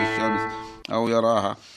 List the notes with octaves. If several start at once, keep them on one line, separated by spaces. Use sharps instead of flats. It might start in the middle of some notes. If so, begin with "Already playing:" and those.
Already playing: A2 A3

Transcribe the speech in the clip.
الشمس أو يراها.